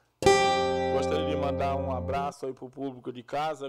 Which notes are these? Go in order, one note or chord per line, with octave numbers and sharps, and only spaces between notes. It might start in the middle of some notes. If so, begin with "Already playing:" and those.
F2 G4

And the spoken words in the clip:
Gostaria de mandar um abraço aí para o público de casa.